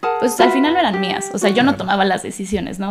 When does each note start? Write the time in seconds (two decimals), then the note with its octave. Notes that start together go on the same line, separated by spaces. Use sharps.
0.03 G#4 A#4 F#5 A5
0.39 F4 F#4 B4 E5
0.93 G4
1.41 F#4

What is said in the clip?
pues al final no eran mías, o sea, yo no tomaba las decisiones, ¿no?